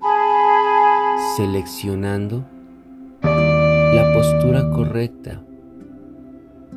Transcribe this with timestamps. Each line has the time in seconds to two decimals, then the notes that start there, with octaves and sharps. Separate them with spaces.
0.01 G#4 G#5 A5 B5
3.24 D#2 D5